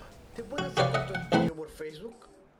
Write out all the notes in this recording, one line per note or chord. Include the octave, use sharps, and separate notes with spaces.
F#4
F#4 G4 B4 C#5 D5 F5
D#5 E5 F#5
F#5
A1 E2 E3 C4 F#5 B5